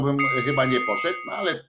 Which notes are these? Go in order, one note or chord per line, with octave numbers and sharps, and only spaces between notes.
D#6 C7 C#7